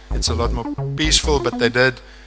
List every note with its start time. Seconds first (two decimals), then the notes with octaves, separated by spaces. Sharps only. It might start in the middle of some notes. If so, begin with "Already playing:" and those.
0.11 G#1
0.27 E2
0.44 A1
0.65 D4
0.78 C#3
1.04 G#1
1.24 B1
1.40 F4
1.53 B3